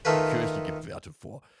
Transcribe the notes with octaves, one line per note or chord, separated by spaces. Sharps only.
D#3 A3 F4 B4